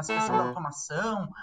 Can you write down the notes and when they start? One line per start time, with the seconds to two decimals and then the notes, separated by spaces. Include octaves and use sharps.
0.09 A3
0.16 A4
0.28 B2 A4